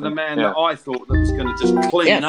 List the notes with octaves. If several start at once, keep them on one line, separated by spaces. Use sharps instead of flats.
A1 E2 D#4 A6
G4
B5 F6
F#3 B3 F4 F#4 A#4
E5 G5 B5